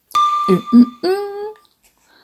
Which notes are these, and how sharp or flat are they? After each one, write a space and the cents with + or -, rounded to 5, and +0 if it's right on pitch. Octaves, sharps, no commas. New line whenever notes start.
D6 +20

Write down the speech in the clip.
Mm-mm-mm.